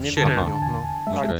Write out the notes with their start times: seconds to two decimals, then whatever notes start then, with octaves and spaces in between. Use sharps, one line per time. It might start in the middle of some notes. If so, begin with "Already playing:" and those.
Already playing: E2
0.17 D3 A5
0.56 A5
0.62 E2 G#5
1.07 G#3 E5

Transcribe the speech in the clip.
W Nie, sierpniu, no. tak, Okej.